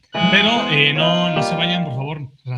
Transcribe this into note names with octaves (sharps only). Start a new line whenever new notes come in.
E3 G#3 F#6
B3 C5
D#4 F4 C#5
G3 A#3 G4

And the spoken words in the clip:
Pero eh, no, no se vayan, por favor.